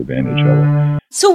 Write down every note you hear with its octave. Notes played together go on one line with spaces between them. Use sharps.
D3